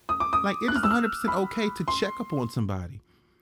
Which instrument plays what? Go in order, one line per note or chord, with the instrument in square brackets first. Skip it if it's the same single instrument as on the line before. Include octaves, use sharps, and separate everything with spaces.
[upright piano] D#6
D6
D#6
F#6
F6
E6
F6
B5
C6